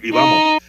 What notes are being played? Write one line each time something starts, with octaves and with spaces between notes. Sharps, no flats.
D#4